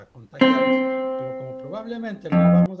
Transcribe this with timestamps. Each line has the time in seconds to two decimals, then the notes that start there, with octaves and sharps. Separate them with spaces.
0.41 C4
2.32 F2